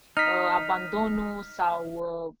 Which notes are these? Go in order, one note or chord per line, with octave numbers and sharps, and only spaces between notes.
D#4 F6 B6